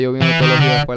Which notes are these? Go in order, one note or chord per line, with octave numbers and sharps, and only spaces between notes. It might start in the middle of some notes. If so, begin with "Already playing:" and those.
E3
D#3
D3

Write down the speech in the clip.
lloviendo todos los días después